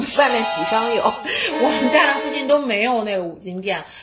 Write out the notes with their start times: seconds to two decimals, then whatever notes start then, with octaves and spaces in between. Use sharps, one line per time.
0.17 E5 G5 G#5 B5 D#6 F6
1.48 D#4 A4 C#5